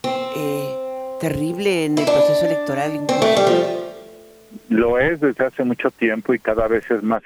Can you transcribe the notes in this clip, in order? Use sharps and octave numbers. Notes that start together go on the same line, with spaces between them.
C4
E4
D4
C4
A3
G3
F3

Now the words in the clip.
eh, terrible en el proceso electoral en curso. Lo es desde hace mucho tiempo y cada vez es más